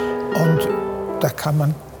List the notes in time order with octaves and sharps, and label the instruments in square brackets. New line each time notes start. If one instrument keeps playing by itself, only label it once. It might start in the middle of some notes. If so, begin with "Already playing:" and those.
Already playing: [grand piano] B3 [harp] G#4 A#4
[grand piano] G3 [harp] A#4
[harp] B4
G#4 A#4
[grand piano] G3 [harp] A4
[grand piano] E4